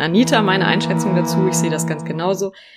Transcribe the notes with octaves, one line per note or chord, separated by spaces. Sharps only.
E3 A#3